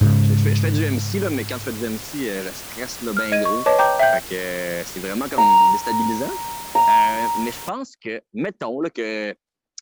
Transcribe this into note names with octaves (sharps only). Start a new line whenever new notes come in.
G#2 C#3
F6
D#5 G#6 D#7
C#6
B4 C#5 D#5 A5 D6
G5 A#5 D6 G6
E5 G5 G6
A#5
A#5